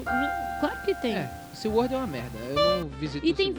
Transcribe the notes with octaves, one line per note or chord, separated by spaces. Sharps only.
F5 G5
D5